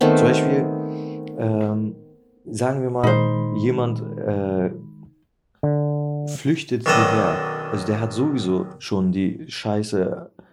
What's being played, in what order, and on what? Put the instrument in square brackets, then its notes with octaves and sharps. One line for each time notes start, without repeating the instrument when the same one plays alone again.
[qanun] D#3 A3 B3 C4
[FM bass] A#2 [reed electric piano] D#3 G#3 B5 [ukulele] D#4 C5
[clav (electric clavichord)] D3
[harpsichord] B1 F#2 D#3 D4 A4 D#5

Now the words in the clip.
Zum Beispiel, ähm, sagen wir mal, jemand äh, flüchtet hierher. Also der hat sowieso schon die Scheiße